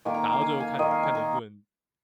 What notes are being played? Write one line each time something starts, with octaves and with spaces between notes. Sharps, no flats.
D#3 A#3 G#5
A#5
F5
G#5
G#5
D#3 A#3 D#5
F5
G#5
A#5